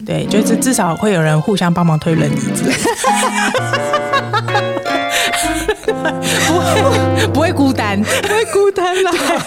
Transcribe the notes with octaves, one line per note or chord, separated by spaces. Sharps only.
D3 F#3 A#3 B3 C#4 D#4
F5
C5
C6 E6
C#3 A3 B4 C#7
G3 A3 B3 D4 F4
G#3 B3 G#5
A#2 D4 F4 F#5
E2 D3
G#2 F#4 C#5
C#4 C5 D5 F5
G#1 D#4 E4
G2 E3 F3 C4
A#2
F2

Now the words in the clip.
对，就至至少会有人互相帮忙推轮椅之类的。不会不会孤单，不会孤单啦。